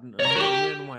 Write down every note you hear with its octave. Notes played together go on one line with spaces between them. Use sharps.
C#5
A#5
A#4
F#4
G4